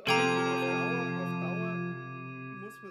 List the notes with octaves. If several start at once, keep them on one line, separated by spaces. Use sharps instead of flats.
C3 F3 A4 G5 A#5 D6 G#6 D#7